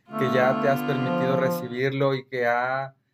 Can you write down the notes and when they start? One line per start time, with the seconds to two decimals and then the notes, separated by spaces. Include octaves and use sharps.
0.10 D3 A3 B3 F4
0.99 F3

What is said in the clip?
que ya te has permitido recibirlo y que ha